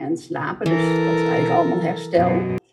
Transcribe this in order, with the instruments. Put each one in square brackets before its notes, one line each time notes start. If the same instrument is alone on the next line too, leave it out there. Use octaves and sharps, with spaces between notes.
[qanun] E3 [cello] A4 A#4
[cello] F#2 B2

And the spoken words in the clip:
en slapen. Dus dat is eigenlijk allemaal herstel.